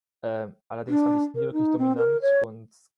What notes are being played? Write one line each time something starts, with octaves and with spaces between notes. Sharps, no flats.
D4
A#4
D#4
C4
A#4
C#5